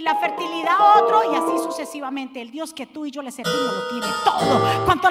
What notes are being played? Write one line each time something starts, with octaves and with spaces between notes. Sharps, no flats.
G#5
D#5
C6
G5
E5
A#3
D#5
E4
C5
A#4 B4 D#5
A4 A#4 D#5 A5
D#2 A2 G4 C#6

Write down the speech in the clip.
la fertilidad otro y así sucesivamente. El Dios que tú y yo le servimos lo tiene todo. ¿Cuánto